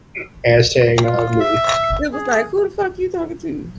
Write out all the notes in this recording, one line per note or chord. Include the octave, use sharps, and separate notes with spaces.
F4
E5
G#4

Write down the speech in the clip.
Hashtag not me. It was like, who the fuck you talking to?